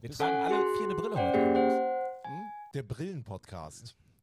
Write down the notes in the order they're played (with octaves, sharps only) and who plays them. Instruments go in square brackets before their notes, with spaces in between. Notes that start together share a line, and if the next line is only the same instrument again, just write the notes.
[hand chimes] C#4 A4 C#5 F#5 G#5 F#6
F#4 G#4 C6 F#6
C#4 C5 D5 F#5 G5
A#3 C#4 G4 G#4 G5
C5 F#5
G#5